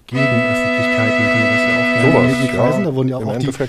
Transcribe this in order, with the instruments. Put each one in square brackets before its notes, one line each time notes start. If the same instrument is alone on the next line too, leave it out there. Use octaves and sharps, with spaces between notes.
[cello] B3 E5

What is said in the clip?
Gegenöffentlichkeit nannte man das ja auch gerne Sowas, in linken Kreisen. ja, da wurden ja auch, auch, die,